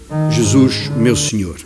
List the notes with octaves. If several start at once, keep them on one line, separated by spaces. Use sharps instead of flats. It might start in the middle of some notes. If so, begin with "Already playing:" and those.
D#3
G#2
D3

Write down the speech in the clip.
Jesus, meu Senhor.